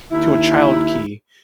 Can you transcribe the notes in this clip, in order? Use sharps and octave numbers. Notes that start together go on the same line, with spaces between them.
D#2 E4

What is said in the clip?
to a child key,